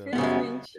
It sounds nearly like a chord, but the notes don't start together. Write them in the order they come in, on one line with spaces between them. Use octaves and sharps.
B3 G3 C#3 F#2 G#3